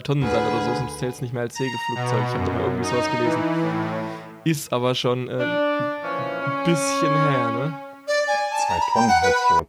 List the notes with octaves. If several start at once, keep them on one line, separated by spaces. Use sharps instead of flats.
D2 G#4 B4
A#5
B2
F#2
D#4
E3
A2
D4
A#2 E3 F3 C#4
C#4
D5
G#5
A5
A#5
B5
G5
F#5
B4
B5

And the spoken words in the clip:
Tonnen sein oder so, sonst zählt es nicht mehr als Segelflugzeug. Ich habe da mal irgendwie sowas gelesen. Ist aber schon äh, ein bisschen her, ne? Zwei Tonnen hört sich aber